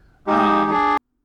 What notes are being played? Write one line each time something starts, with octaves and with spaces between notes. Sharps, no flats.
G#3 D#4 G4
D4 G#4